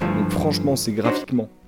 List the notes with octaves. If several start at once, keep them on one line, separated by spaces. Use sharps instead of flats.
G2 D3 E3 F3 A3
D4 D#4 F#4 C5 C#5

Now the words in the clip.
donc franchement c'est graphiquement